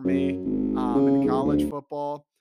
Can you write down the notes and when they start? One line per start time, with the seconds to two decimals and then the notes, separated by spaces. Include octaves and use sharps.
0.05 F#2
0.45 G#1
0.95 C#3
1.25 B1
1.45 D2